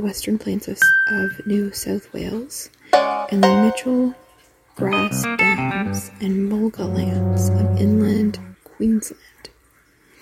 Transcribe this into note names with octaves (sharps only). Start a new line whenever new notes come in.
G6
G#3 C#4 D5 F#5
C5 F#5 A#5
C2
D#5
C2
A#3
A4
C3
G3
G2
G2 F3 F#3